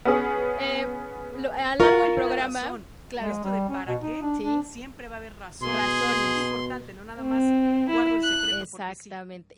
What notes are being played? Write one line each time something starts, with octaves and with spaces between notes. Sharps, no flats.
B3 C#4 G#4
F4 A#4 C#6
G#3
G3
C#4
B2
D#4
D4
D4
B2 G#4 C6
C4
E4
F#6